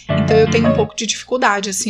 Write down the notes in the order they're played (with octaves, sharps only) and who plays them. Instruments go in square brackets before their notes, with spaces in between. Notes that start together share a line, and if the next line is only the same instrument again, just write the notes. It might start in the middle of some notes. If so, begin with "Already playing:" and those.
[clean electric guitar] F#2 D3 F3 A3 [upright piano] D5 E5
[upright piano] D#5 F5
[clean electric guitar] F#2 D3 F3 A3
[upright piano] C#5 D#5